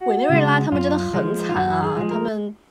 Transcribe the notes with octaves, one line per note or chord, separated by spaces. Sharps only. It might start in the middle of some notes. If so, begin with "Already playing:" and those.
Already playing: F#4
C#3 G#3
F#2 F4
F3 G#3
F4
F#2 F#4
G#4
F3 G#3 G#4
A#4